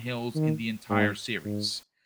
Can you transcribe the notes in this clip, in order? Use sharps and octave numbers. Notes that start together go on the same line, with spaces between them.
D#3
G#2
G#2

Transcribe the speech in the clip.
Hills in the entire series.